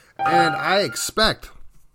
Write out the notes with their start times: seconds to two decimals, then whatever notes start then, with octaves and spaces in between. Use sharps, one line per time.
0.19 G5
0.26 D#6
0.32 G5
0.39 F6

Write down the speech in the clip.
And I expect